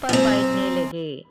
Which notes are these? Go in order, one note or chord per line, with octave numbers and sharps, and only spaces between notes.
F#2 C4